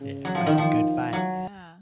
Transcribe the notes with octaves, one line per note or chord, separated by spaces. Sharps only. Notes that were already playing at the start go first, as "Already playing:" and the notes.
Already playing: C#3
F#3
F3
D#3
F3
F#3